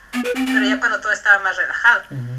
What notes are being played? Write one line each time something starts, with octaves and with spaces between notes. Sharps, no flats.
B3
B4
C4
C4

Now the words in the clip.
pero ya cuando todo estaba más relajado.